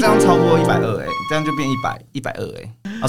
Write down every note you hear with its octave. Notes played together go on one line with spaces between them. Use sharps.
B2 F3 D4 G4 A#4
C#6